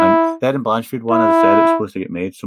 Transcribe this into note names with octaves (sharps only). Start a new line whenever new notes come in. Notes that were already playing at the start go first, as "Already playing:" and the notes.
Already playing: E4
E4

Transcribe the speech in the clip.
And the Erin Blanchfield one, as I said, it was supposed to get made, so